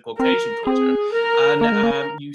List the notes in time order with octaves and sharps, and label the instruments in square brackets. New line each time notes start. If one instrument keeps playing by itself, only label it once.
[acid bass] C4 [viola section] A#4
[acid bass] C4 [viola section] G#4
[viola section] A#4
[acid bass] A#3 [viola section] A#4
[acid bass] G#3
A#3